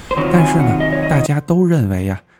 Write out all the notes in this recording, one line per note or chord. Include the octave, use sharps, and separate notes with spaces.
C5
C3 D#3 F#3 C4 F4 C#5
G#5
F#5
D#5
C#5
D#5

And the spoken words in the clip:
但是呢，大家都认为呀。